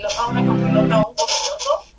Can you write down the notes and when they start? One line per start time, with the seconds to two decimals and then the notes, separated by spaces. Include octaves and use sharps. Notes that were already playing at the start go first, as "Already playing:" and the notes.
0.24 C3 E3 G3 C4 F5
0.59 E5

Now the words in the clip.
a una copilota o un copiloto